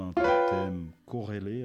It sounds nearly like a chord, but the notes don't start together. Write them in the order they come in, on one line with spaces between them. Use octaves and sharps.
F4 C#5 B4 G5